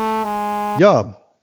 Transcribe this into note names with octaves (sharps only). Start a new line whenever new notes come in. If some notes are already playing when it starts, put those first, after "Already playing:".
Already playing: A3
G#3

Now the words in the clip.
Ja,